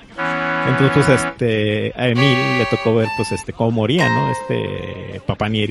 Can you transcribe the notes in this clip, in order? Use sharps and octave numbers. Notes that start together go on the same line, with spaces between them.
E3 B3 C#4
G4 C#5
A5
C5 A#5